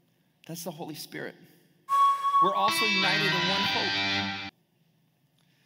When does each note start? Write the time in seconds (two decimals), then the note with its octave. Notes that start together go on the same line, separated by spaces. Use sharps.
1.90 C#6
2.68 E4
3.02 D#3 D#4
3.32 F#2 B5
3.66 G2 G5